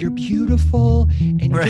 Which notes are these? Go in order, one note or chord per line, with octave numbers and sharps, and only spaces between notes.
B3
D4
D#2
B2
D#2
E3
C3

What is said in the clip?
You're beautiful, and you Right.